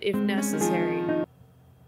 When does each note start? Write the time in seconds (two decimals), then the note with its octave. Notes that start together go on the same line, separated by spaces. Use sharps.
0.13 G#3 C4
0.37 C#4
0.53 D#3
0.61 F3 G#4
1.09 D#4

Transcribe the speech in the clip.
if necessary.